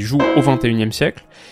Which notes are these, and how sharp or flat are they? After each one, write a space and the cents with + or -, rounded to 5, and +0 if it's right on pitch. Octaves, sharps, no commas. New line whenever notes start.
E4 -15 C5 +0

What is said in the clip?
joue au 21e siècle,